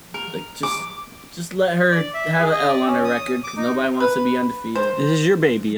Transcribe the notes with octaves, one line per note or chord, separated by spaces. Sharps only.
A#4
D6
D5
E5
G#4
D#5
D5
C#4
D#6
D6
D#4
B4
C5